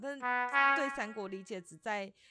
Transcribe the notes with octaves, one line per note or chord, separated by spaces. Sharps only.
B3
C#4